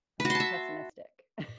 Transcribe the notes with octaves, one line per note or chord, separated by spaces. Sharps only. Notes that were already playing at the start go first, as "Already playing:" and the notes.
B4
F#4
C6
A5
E5